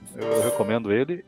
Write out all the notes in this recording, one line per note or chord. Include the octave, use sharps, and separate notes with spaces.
D3 G3 A#4
A#4
C5
A#4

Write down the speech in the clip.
Eu, eu, recomendo ele.